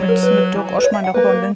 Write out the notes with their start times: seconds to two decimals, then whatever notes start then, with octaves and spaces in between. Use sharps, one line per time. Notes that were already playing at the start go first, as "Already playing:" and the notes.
Already playing: F#3
0.09 A#4
0.23 B4
0.54 E3
0.63 F#3
0.79 B4
0.84 C#5
0.94 E5
1.04 F#5
1.14 A#3 B4